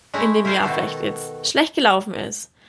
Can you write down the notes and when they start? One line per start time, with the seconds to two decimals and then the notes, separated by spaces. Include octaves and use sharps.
0.14 G#3 A3 D#4 E4
0.45 E4 F4 A#4 C5
0.63 B2 D#3 F#4 A4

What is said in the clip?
in dem Jahr vielleicht jetzt schlecht gelaufen ist,